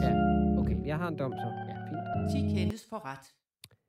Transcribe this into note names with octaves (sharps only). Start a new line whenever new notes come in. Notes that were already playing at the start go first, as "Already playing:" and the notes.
Already playing: D2 D3 F3 G#3 F5
A2 F#3
F#5
G5
G5
F#5
F5
F5
F#2 D#3 G#3 E5